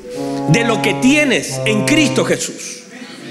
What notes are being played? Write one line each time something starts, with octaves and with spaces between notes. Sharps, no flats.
C#3
C3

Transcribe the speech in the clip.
de lo que tienes en Cristo Jesús,